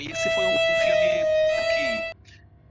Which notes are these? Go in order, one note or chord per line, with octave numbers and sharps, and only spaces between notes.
E5
D#5
E5